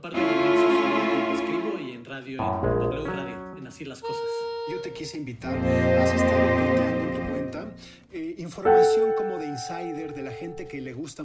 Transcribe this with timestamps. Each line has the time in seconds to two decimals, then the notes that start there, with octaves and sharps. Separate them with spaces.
0.14 A3 C#4 E4 F4
2.39 F#2 A2
2.63 A#1 G#3
3.05 F#3 C#4
4.04 A#4
5.44 F2 A#2 C4 G4 C5 D#5
8.65 A4 F#5 G5